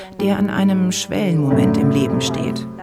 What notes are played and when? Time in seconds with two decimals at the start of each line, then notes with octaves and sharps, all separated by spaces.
0.19 G#2 G3
1.13 D3
1.51 F#2 A2 F#3
1.95 C3